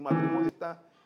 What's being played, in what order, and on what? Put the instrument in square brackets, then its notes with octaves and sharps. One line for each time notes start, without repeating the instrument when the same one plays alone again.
[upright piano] E3